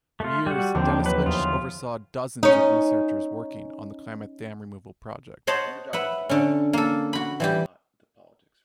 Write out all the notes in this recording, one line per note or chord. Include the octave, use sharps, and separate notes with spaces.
A3 F4
G3 F#4
D#2 D3 F3 C4 D4
F#3 B4
E2 F4
C#4 D#4
C5 C#5 D#5 F#5 A5
B4 E5 F#5
D3 C#4
A#3 A4
F#4 B5
E3 G3 G4